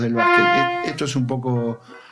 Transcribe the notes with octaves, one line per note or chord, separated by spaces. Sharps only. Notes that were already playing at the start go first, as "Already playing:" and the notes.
F4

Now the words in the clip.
del básquet. Et- Esto es un poco